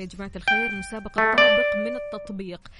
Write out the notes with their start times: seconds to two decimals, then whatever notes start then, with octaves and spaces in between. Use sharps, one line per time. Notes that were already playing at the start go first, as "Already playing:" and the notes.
0.48 G5
1.18 A3
1.38 D5